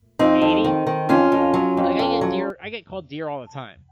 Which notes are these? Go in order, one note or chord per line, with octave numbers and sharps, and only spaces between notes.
F2 C4 D#4
F2
D#3
D#3
F2 C#4 F4
F2
F#3
F2
F2
F#3